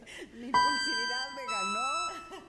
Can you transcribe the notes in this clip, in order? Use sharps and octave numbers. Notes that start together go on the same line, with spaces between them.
B5 G6
E6